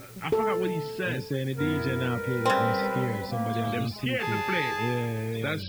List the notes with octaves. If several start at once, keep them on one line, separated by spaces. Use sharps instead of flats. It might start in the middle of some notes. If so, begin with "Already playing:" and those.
A4
F#2 B3 E4 A#4
G3 B4
C#3 C4
A#3
G#4 A5